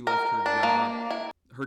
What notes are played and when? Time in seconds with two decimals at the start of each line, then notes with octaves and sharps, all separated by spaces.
0.07 A#4
0.46 D4
0.63 A#3
1.11 E4